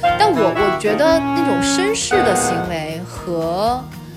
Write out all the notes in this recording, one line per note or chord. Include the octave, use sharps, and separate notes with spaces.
D#3 F3 C5 F5
E3
E4 F#4 G4 E5
A2 C3 F3 D#4
C#4
D#2 A2 G#3 A#3 B3 F#5